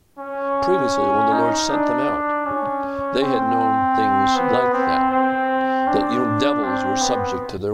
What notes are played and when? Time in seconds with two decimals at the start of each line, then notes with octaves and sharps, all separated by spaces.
0.18 C#4
1.32 D#4
1.70 D4
2.46 C#4
3.22 C4
4.35 B3
4.74 C4
5.11 C4
5.87 D4
6.64 C4
7.01 B3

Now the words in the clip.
previously when the Lord sent them out. They had known things like that. That even devils were subject to their